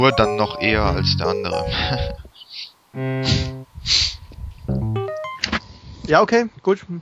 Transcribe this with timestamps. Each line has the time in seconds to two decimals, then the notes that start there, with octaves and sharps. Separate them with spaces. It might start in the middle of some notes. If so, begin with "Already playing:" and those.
0.10 C#5 F5 C#6
0.22 G#4 D5 F#5 C6
0.72 A#1 D#2
0.98 F#2 C#3
1.24 G#4 A#4 C5
1.51 B4 C#5 F#5 G#5
2.95 C3
4.68 C2
4.82 A2
4.96 G4
5.08 D#5
5.24 C6